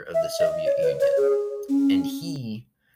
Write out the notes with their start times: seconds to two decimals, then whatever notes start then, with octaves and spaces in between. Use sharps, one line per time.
0.14 E5
0.39 D#5
0.66 C#5
0.83 B4
1.00 C#5
1.17 G#4
1.69 C#4